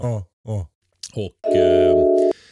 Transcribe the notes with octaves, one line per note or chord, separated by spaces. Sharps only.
D4 F#4 G#4 A4 D#5 E5